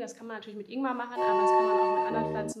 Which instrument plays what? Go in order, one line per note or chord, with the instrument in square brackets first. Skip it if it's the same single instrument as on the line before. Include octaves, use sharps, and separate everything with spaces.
[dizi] F#4 [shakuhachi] D#5 [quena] A5
[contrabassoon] D#2